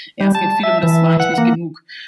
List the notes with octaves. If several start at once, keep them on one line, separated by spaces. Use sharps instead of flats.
G3
A5
E5
E3
F#5
A#3